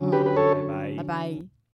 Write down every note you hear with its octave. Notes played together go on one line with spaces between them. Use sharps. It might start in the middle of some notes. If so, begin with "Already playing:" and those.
Already playing: D3 F#3 C#4
G4 B4
B4
A4 C#5